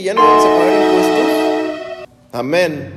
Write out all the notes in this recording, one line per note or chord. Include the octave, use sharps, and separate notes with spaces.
D#4 F#4 A4 D#5 E5 F#5 G#5 C6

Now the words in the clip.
ya no vamos a pagar impuestos? Amén,